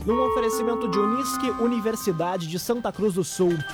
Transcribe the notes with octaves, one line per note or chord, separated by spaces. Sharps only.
A4 A#5 C#6
C4
C4 C6 D#6
C4